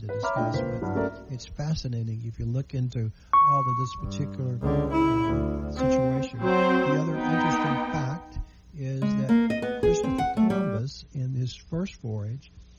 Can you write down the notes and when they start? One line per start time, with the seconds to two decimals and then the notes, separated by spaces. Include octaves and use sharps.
0.09 B4
0.22 C#5 E5 A#5 B5 D6 F6
0.36 A3 D4 E4 F4 D#5 G5
0.54 C#2 A#3 B4 C5 B6
0.81 G2 F#3 E4
0.95 F#3 A3 C#4 A4 A#4 D5
3.33 C#6
4.00 G2
4.61 C#2 D3
4.93 E4
5.25 D2
5.76 C4
6.40 F#3 C4 C5
7.15 B3 D#4 G5
9.02 G#3
9.29 A#3
9.50 D#5
9.62 B3
9.83 G#4
10.03 C4
10.18 F#5
10.37 A3
10.50 G3